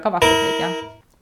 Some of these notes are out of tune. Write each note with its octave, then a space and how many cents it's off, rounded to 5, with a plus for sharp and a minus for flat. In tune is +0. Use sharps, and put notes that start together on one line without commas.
E4 -30 A#4 +0